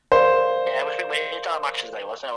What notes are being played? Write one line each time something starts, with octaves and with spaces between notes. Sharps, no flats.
A#4 C5 D5 F5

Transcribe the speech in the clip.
Yeah, it was a bit weird our match today, wasn't it?